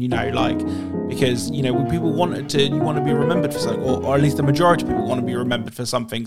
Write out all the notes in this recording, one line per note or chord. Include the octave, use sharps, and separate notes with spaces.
F2 F4
D3 G#3 B3 D#4
F#2
F3 G#3 B3
F#2
D#3 A#3
A#2 F4
G#3 B3
D3
F#3 A#3
D#4
B2 F4
F#4
A#3 A#4
B4
D3 D5
B4
F3 G#3 A#4
F2 G#4
D3 G#3 B3 D#4
D3 D4
F#3 B3 D#4
F#4
G#2 F4
F#3 B3